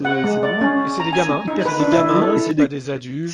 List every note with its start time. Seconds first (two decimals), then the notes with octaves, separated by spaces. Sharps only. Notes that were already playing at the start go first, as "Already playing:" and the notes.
0.05 F#5
0.24 G#3
0.43 D5
0.61 C#4
1.00 A#5
1.13 G#5
1.48 D#4
1.65 B4
1.80 D4
1.92 E4
2.21 A4